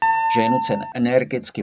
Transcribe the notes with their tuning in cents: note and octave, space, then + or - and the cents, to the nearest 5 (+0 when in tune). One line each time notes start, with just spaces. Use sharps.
A5 +35